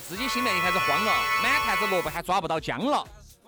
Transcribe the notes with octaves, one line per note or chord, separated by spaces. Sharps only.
D4 A4 B4 E5 C#6